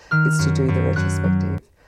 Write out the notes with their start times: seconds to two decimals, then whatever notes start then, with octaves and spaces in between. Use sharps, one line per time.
0.11 D#3 F6
0.39 F#2
0.68 F#2
0.96 F#2 F#6
1.24 F#3